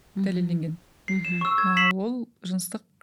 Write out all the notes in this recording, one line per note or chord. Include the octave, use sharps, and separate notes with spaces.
C7
E7
C#6 E6
G#6
B6 C7 E7 F#7